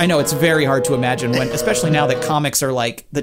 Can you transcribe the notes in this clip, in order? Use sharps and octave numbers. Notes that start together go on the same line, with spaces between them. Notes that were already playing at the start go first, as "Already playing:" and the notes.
Already playing: F#2
A#4
E3 E4 G#4
E3
A#2
A#2
B2
B2
D#3 F#4 A#4